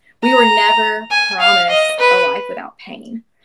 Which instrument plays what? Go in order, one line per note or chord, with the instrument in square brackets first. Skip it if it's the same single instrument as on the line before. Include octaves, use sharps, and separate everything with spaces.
[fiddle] A#5
G#5
F5
D#5
B4